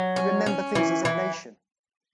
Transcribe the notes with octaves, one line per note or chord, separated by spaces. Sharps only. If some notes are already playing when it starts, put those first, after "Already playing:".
Already playing: F#3
C#4
C#4
E3
E3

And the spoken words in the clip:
remember things as a nation,